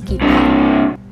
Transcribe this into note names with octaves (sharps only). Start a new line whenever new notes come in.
G2 C3